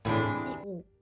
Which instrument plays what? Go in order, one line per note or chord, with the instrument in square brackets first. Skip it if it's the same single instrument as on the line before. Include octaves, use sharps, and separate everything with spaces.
[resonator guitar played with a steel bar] E2 C3 E3 G#3 D4 [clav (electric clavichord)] A2